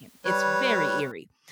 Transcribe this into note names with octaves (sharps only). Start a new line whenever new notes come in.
G3 B4 C#5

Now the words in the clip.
him. It's very eerie.